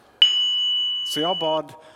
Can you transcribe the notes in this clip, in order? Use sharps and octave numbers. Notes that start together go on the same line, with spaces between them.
F#7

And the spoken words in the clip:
Så jag bad